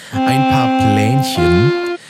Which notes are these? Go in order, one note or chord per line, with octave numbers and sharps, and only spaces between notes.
C4
F4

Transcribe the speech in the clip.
ein paar Plänchen.